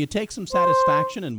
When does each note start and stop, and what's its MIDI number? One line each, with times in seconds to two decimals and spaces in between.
0.53 1.09 72